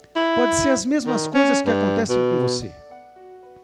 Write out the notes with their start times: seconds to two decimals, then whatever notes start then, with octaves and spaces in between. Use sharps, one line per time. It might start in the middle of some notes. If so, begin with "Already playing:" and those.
0.16 E4
1.07 D#3
1.35 C#4
1.66 G2
2.09 B2